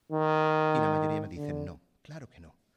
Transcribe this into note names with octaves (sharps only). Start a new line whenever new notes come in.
D#3
D3